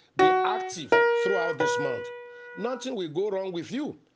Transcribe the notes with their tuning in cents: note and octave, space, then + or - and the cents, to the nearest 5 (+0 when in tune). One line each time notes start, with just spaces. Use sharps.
F#4 +10
A#4 +15
B4 -35